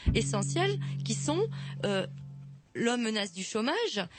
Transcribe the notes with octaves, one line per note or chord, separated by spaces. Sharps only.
C#3 F#3